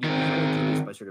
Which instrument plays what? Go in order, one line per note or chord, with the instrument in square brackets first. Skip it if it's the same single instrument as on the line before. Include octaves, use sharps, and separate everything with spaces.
[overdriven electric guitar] D#3 C4